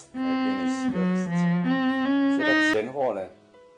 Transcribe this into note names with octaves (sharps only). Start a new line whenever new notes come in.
C4
F#3
F3
C4
C#4
D#4